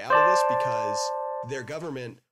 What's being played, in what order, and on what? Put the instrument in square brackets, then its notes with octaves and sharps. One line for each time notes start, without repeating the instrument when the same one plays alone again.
[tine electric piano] C5 D5 A5